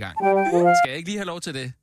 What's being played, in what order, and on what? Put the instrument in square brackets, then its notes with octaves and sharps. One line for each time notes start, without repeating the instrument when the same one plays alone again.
[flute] A5
[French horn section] G3 [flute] G5
[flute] G5
[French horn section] F3
[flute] F5